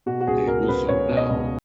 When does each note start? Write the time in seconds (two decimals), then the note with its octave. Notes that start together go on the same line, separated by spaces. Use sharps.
0.06 B2 F#4
0.21 F#4
0.27 C#2 G#4
0.47 C#2 A#4
0.68 C#2 B4
0.89 C#2 C#5
1.09 B2
1.17 D#5
1.30 C#2